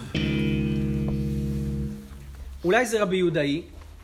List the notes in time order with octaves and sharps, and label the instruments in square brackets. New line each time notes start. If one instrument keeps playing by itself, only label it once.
[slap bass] C#2 D#3